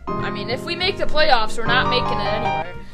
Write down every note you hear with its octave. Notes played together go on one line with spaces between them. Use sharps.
C3 F3 G#3 C6 D#6
G2 D3 G3 C6 D#6
A#5 D6
G#5 C6
D#5 G5
G5 A#5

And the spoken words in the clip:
I mean, if we make the playoffs, we're not making it anywhere.